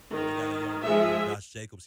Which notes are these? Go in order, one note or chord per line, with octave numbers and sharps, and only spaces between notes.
D#3
F3 G#3 G#4 E5